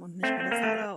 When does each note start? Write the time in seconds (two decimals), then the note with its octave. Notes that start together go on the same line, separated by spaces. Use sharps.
0.23 A3 C4
0.40 C4
0.51 A#3
0.63 A3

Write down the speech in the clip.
und nicht mehr der Vater